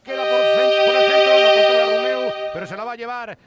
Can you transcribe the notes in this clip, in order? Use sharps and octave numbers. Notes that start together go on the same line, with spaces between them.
G4 D#5